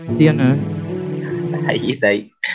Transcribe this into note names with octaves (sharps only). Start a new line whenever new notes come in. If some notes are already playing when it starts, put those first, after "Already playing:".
Already playing: E3
A#1
G#2 D3
F#3
F3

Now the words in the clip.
ya. Tai tai.